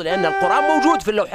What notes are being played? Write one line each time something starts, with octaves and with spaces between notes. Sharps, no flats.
G4 G5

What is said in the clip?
لأن القرآن موجود في اللوح